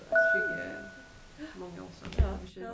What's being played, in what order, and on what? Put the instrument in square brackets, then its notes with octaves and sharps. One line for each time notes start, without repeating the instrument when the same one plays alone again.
[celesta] E5 F#6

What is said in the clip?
alltså, 20 många år sedan. Ja, över 20 ja.